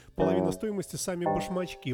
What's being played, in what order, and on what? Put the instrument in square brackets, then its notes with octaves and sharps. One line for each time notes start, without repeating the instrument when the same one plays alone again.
[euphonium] F#2 [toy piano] G#4 C#5 E5 G#5
[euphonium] G2 [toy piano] G4 C5 D#5 G5 A#5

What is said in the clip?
Половина стоимости сами башмачки.